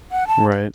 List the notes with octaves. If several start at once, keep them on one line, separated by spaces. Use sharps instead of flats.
F#5
A5